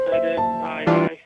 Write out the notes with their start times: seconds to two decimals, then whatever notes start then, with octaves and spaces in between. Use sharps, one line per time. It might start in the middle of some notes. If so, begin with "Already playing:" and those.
Already playing: C5
0.12 E5
0.37 A5
0.87 E3 G3 D4 F4